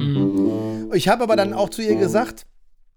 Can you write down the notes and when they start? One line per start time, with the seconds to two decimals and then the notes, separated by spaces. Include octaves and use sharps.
0.15 G2
0.33 G2
0.44 A2
1.31 A2
1.89 A2